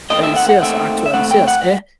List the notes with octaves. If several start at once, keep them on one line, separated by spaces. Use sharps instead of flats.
D#2 D#3 A3 C4 D#5
E5
F#5
F#5
D#2 D#3 A3 C4 E5
E5
D#2 D#3 A3 C4 F#5
G5
F#5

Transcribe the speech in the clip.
realiseres og aktualiseres af